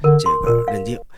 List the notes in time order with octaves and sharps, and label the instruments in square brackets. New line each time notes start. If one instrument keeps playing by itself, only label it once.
[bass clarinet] D3 [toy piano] A#4
[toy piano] C6
[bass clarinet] A#2 [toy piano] A#4
[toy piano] F5